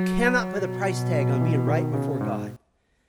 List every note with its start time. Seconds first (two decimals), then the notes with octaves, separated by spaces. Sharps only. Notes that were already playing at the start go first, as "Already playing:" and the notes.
Already playing: F#3
0.60 B2
1.41 E3
1.67 D#3
1.94 C#3
2.21 G#2